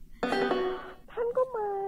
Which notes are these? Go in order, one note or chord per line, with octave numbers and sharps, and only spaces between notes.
B3
G4
B3
F#4